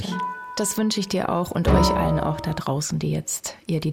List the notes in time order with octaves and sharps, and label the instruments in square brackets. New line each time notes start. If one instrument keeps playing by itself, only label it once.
[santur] B4 A5
[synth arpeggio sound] C#2 F#3 [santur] D#4 E4 D5